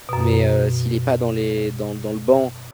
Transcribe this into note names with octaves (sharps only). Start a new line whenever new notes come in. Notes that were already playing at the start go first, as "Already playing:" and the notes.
F#2 B2